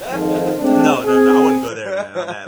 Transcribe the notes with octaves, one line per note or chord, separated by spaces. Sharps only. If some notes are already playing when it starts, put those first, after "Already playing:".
F2 G#2 D#3 F3
G#3 A3 C4 D4
C4 G#4